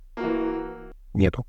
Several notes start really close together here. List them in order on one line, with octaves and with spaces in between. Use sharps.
A#3 F#4 E3